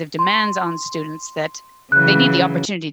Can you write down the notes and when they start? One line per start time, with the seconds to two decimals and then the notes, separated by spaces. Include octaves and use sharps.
0.19 C6
1.92 C#3 E3 F#3 F#6